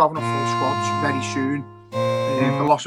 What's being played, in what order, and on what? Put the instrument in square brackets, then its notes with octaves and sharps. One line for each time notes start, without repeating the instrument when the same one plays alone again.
[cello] A#2 [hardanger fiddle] F4
[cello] G#2
[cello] A#2 [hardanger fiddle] C5
[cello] C#3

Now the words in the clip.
having a full squad very soon. Uh, the loss